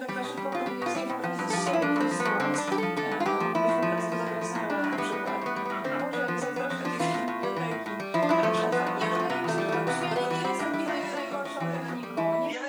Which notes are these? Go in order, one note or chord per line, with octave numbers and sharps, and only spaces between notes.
G3 G4
B2
G3
B2 F4
G3 G4
B2 F4
G3 E4
B2
F3
G2
A4
F3 G4
G2 F4
E4
F3 D4
G2 C4
F3
B3
G2
D3 C4
G2 D4
G2 G4
F3 A4
D3 A4
G2
F4
G2 G4
F3
F3 E4
A2
F3
A2
F3
A2
F3
A2
G3 D4
A2
C4
G3 B3
A2 B3
G3 C4
A2 B3
G3
A2 B3
D3 C4
F2
F2 B3
F3
D3 B3
F2 B3
F2 C4
F3 D4
E3 F4
A2
A2
G3
E3
A2
A2
G3
F3 E4
D4
G2 E4
F3 A3
G2
F3 B3
G2
F3 A3
G2 C4
C3 B3
E2 A3
G3
E3 A3
C3 B3
E2
A3
G3 B3
E3
G3 C4
A2 D4
G3 E4
A2 F4
G3
A2
G3
A2
E3
F2
F2
G3
E3 E4